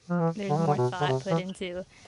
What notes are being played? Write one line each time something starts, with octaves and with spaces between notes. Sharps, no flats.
F3
E3
D3
E3
D3
B2
D3
C3
E3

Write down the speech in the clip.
there's more thought put into.